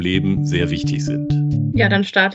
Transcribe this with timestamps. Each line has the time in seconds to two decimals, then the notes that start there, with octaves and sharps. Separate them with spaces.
0.14 D3
0.37 D3
0.61 D4
0.84 D3
1.07 D4
1.30 D3
1.52 A2
1.75 A2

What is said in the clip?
Leben sehr wichtig sind. Ja, dann starte